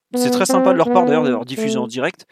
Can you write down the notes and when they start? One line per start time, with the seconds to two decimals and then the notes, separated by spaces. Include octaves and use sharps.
0.14 B3
0.49 C4
0.86 B3
1.57 A3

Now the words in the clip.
C'est très sympa de leur part d'ailleurs d'avoir diffusé en direct.